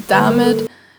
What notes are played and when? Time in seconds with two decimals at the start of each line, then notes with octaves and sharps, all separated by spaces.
0.12 D3 G3 A#3 B4
0.28 A#4
0.44 A4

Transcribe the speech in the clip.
damit,